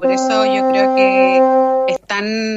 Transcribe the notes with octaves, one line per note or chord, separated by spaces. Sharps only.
C4